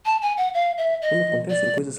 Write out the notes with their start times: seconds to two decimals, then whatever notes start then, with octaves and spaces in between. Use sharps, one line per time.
0.05 A5
0.22 G#5
0.37 F#5
0.54 F5
0.78 E5
1.02 D#5
1.50 D5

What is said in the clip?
Quando acontecem coisas